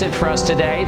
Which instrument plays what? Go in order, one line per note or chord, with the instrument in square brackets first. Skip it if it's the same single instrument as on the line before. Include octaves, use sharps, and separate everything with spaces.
[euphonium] F#3 [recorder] B4